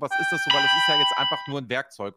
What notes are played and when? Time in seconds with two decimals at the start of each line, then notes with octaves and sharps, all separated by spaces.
0.12 G5
0.51 B5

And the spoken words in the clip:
Was ist das so? Weil es ist ja jetzt einfach nur ein Werkzeug.